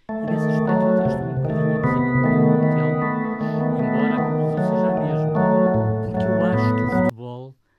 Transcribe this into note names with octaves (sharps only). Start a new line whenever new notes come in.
A3
D#3 A3
F#3 A3
C3
D#3
A3
C3 B3
D#3 A3
D#3
A3
D#3 A3
B3
A3 B3
B3
D#3
F#3 A3
D#3
F#3 A3
A2
F#3 A3
A3
A2 B3
F#3 B3